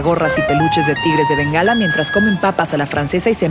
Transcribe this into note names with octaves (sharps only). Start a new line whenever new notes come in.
C5
D#5
F5
G#5
G#5
A#5
G#6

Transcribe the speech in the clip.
gorras y peluches de tigres de Bengala mientras comen papas a la francesa y se